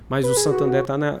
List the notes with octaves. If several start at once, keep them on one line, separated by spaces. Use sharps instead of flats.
B4
G#4
F#4